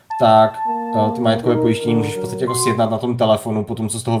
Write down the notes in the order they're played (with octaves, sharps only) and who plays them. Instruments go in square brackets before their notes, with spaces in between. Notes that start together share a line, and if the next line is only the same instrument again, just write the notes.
[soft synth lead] A5
[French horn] A#3
[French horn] D#4 [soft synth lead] A#4
[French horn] D3
F#3
[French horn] F#4 [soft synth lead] C6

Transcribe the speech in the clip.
tak to majetkové pojištění můžeš v podstatě jako sjednat na tom telefonu, potom co z toho